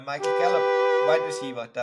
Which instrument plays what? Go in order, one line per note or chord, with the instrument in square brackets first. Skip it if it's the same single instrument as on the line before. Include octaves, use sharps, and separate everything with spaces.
[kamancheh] G4 B4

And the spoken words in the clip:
Michael Gallup, wide receiver, der